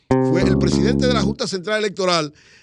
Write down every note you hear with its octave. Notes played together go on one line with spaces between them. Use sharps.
C3
C#2
C#2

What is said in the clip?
fue el presidente de la Junta Central Electoral